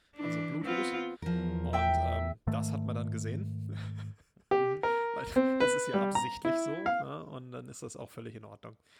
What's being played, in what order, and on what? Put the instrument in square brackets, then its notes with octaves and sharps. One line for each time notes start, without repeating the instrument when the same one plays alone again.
[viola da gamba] E3 D4
B3 C4 F4
[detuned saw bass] E2 [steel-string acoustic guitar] F3 A#4
[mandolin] E5 G5
[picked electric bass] G#2 D#3 A3
[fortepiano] G4
A#4
C4
B4
G3
A#5
E4
F5